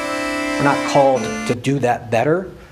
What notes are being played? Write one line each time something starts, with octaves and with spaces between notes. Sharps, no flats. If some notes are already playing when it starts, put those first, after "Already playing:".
Already playing: C4 D4 E4
A3 D4 F4